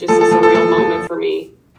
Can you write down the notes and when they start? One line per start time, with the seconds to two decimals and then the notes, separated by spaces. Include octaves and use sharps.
0.08 F3 A4
0.21 A4
0.31 F3 A4
0.43 A4
0.55 F3 A4
0.78 F3